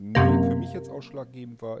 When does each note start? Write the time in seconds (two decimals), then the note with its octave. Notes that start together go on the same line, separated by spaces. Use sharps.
0.15 F#2 C3 A#3